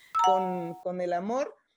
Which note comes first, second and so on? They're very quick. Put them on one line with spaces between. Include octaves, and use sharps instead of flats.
E6 A#5 F#5